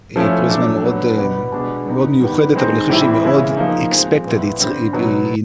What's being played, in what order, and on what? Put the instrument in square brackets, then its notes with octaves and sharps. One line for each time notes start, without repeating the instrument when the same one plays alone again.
[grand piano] F3 A3 C#4 E4
F#3 A3 D4
F#3 B3 D4
B2 G3 B3
B2 G#3 B3 D4
D3 G3 B3 D#4
D#3 G3 B3
D#3 G#3 C4 D#4
A2 E3 G3 C4 E4
C#3 E3 G#3 C#4 E4
F3 A#3 D#4
F3 G#3 C4
A#2 G3 B3 E4
D3 G3 C4
B2 F#3 B3 D#4